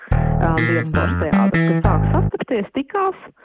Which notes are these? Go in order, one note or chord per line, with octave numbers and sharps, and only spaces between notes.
D#1
A#2
F2
G3
E3
G#1